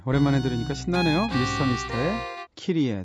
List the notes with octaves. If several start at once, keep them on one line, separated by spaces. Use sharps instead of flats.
B1 C3 D#3 F#5
G3 G#5
G#2 C#4 F#4 G4 C5
F4 G4 A#4 C5